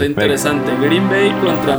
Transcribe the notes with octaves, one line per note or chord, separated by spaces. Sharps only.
B2 G3 C4 E4 G4
B2 G3 C4 D#4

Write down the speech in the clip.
Perfecto. interesante. Green Bay contra